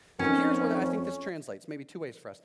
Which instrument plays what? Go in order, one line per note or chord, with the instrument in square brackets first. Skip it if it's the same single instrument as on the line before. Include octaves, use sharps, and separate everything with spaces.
[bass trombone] F2 [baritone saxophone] D#3 [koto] C#4